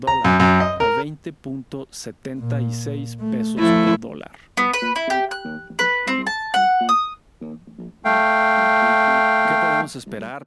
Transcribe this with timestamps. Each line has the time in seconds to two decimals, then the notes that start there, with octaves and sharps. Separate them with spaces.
0.07 A#5
0.24 F#2
0.40 F#2
0.60 D#5
0.80 A#4
2.39 A#2
3.20 A3
3.58 F3 A3 E4
4.57 B3
4.73 B4
4.96 E4
5.10 G4
5.31 F#6
5.79 B4
6.08 C4
6.27 A5
6.54 F#5
6.89 D#6
8.05 A3 F5 G5